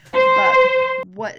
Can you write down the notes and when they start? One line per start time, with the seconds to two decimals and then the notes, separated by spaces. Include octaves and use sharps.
0.14 C5